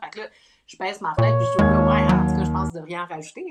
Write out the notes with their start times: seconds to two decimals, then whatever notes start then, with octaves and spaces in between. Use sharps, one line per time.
1.18 A#2 C#5
1.59 D#2 G#3 G#6
2.09 F#3